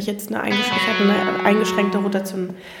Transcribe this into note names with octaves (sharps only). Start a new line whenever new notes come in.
B3
F#3